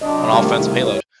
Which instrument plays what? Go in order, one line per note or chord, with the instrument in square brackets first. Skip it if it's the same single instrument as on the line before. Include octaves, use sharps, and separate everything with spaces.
[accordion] F#2 C3 D4 [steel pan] D#5
[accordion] C3 D#3 [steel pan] G3 D4 G4 [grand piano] A3 A#3 F4
[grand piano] E4
[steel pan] G4 C#5 D5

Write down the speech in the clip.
on offense payload.